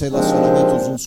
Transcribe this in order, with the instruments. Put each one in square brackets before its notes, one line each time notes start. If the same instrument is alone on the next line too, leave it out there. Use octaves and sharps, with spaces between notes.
[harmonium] D#2 A#2 F3 G#3 C4 D4